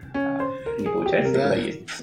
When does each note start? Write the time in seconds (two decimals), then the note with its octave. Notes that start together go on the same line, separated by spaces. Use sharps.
0.14 C#4
0.40 C5
0.66 A#4
0.86 G#4
1.06 G4
1.25 A#4
1.45 A#4